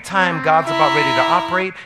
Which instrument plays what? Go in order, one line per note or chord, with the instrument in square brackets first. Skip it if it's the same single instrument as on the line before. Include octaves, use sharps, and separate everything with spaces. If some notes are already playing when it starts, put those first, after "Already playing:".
[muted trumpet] C4
[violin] E4 A#5 [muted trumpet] E5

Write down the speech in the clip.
time God's about ready to operate